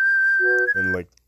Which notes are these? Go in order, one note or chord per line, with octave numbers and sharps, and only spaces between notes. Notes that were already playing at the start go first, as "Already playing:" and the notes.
Already playing: G6
F#4 B4
G#6
G6